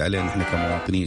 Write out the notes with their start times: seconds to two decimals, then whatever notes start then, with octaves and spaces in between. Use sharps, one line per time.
0.15 A#2 D3 B3 D4 F#4 F5
0.38 E3 F#3 D4 G4
0.55 A#2 B3 F5
0.67 A3 B3 C4 D#4 E4 G4